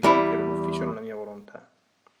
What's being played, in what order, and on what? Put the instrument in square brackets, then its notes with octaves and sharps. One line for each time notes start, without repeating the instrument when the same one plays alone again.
[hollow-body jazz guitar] E2 G3 E4